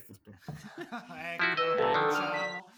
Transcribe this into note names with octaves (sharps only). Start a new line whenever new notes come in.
F3 E4 F#4
B4 D#5 E6
C2 A#2 A4
D3 D#3 D5
F6
B6